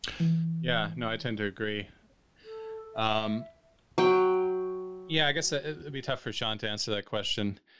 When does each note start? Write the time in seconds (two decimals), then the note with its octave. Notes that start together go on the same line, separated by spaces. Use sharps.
0.20 E3
2.45 A4
2.94 E5
3.98 F#3 G5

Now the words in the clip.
Yeah, no, I tend to agree. Um, yeah, I guess it'd be tough for Sean to answer that question,